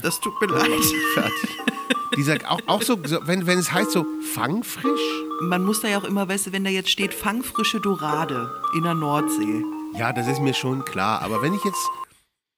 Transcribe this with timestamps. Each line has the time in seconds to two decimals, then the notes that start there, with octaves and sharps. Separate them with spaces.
0.10 B5
0.23 C6
0.36 C#6
0.50 D#4 F#4 A#4 C#5 D6
0.77 C#6
1.04 D6
1.31 C#6
1.59 C#4 F#4 A4 C5
1.77 C#6
1.94 D6
2.66 E4 A4 C5
3.21 E6
3.49 D#6
3.75 D#4 F#4 B4
4.84 D#4 G4 A#4 D6
5.11 E6
5.31 D6
5.39 D#6
5.65 C#6
5.92 E4 A4 C5
7.01 E4 A4 C#5
7.55 D6
7.83 D#6
7.99 D#6
8.09 C#4 F#4 A4 C#5 E6
8.30 E6
8.36 D#6
8.64 D6
8.82 D6
8.91 D#6
9.18 D#4 G#4 C#5
9.64 B5
9.72 A#5
9.95 F5
10.05 F#5
10.16 G5
10.26 D4 G4 A#4 G#5
10.53 A5
10.73 E6
10.80 D#6
11.35 F4 G#4 B4 C6
11.62 C6
11.73 B5
11.85 C6